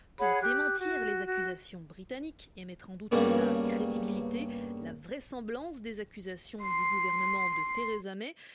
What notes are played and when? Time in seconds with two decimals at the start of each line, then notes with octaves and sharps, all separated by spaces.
0.19 G#4 C#5 F#5 B5
0.42 G4 F#6
0.78 F#4
1.26 F#4
3.11 G2 C#3 A#3 B3
6.62 C6 C7